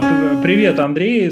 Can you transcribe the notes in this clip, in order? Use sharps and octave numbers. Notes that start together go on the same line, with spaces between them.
C#4